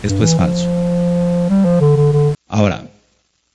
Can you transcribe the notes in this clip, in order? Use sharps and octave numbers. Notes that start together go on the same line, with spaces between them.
G2
E3
F3
G3
F3
D3
D3
D3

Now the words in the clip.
Esto es falso. Ahora,